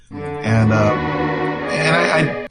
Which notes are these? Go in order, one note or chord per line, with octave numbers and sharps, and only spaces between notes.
D3
D#2 D4 F#4 B4
B3 G#4 D5 D#5